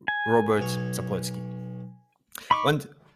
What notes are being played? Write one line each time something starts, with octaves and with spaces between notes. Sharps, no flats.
G#5
B1 C#5
D#4 B5 C#6 D6